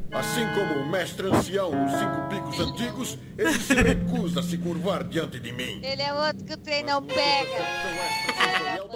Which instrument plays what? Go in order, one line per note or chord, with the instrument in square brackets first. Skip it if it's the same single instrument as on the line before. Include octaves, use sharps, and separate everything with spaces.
[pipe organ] D#3 A3 D#4 G#5 C6 F#6
[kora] C#3
E4
[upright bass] F3 A3
[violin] C5
F4 G#5
A5 C#7
F#4 E5